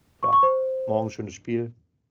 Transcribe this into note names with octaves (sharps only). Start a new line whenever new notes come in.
C#6
C#6
C5